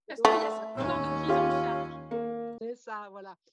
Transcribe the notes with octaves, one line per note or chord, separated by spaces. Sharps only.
A3 E5
D#2 C#4
F4 G4
A#3